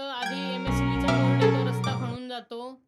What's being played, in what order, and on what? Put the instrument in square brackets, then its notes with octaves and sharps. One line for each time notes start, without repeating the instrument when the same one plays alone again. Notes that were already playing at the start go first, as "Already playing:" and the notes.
[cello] F#3 A#4 [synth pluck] G5 G#6
[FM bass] B1 [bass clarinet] C#4
[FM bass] B2 [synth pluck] E5 D6 F6
[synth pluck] G#4 A4
G#2 D6